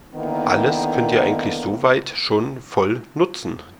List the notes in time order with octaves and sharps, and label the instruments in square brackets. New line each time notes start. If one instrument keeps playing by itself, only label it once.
[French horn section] D3 D#3 A#3 B3 E4